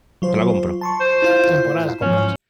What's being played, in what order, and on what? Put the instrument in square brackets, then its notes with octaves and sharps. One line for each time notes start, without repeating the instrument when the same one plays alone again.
[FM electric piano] F#3 F4 C5
A5 C6 C#6
[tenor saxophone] C5
[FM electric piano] E4 F4 F5
[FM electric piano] G#2 F3 [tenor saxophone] C#4